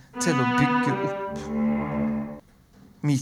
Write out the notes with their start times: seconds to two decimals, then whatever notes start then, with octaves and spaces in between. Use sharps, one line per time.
0.16 B3
0.89 G3
1.30 D2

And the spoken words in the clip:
til å bygge opp min